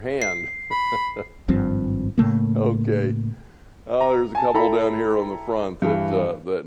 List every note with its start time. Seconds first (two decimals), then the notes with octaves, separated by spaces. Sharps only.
0.22 C7
0.71 B5
1.48 G#1 G2 F3 C4
2.18 A2 C#3 A3 A#3
4.01 A#5
4.35 G#5 A5
4.54 E4 A4 G5 A#5 B5
5.82 G2 E3